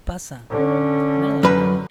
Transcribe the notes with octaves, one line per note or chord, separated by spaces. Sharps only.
D3 C#4
F#2 B4